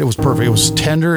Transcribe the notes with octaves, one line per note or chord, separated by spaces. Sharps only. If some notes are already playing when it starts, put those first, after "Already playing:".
A1 D#3